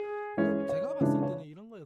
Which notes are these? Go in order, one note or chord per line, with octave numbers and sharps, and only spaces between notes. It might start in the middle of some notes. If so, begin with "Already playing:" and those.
Already playing: G#4
E3 G#3 C#4 C#5
C#5
C#3 E3 G#3 D4
C#5